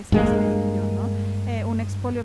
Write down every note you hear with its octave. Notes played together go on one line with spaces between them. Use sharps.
G2 G#3 A#3